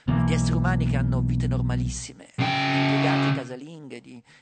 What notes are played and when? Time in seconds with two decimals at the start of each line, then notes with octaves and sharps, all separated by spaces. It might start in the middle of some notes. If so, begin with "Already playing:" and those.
0.08 B1 E3 A#3
2.40 C#3 G5